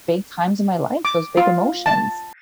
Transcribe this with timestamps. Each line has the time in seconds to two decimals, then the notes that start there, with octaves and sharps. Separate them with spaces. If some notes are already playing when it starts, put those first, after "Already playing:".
1.05 D6
1.37 F4
1.86 A5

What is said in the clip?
big times in my life, those big emotions.